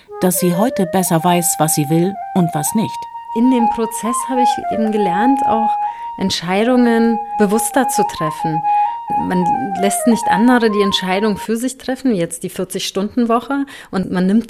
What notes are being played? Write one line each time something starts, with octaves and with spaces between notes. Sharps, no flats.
G#4
D5
C5
D5
D5
D#5
F5
A#5
G5
F5
G5
F5
G5
A#5
A#5
A#5
A#5
G#5
A#5
A#5
A#5
C6
A#5
G#5
G5
F5
D5
G5
G#5
A#5
F5
G5
G#5
G5
G#5
G#5
A#5
C6
A#5
G#5
G#5
G#5
A#5
G#5
A#5
A#5
G#5
G5
G5
F5
D#5
A#5
G#5
A#5
A#5
A#5
C6
A#5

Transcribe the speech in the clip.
dass sie heute besser weiß, was sie will und was nicht. in dem Prozess habe ich eben gelernt, auch Entscheidungen bewusster zu treffen. Man lässt nicht andere die Entscheidung für sich treffen, jetzt die 40-Stunden-Woche, und man nimmt